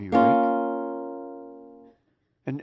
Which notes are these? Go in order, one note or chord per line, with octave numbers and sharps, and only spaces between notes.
A#3 C#4 F4